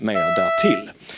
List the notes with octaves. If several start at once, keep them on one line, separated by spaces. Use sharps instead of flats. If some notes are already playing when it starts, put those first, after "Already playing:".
E5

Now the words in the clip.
mer därtill.